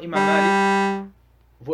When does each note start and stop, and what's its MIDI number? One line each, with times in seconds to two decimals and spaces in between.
0.15 1.05 55